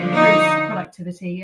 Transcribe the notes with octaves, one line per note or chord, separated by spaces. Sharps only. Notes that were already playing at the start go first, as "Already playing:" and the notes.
Already playing: D3 F3
D#4